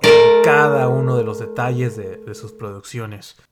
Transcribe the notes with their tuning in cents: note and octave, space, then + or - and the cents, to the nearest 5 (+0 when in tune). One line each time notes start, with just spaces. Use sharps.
A3 -35 A#4 +0 D5 +0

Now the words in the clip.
en cada uno de los detalles de sus producciones.